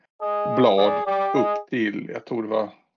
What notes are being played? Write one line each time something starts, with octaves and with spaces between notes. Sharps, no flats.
G#4 D#5
G#4 D5
G4 D5
G#4 D#5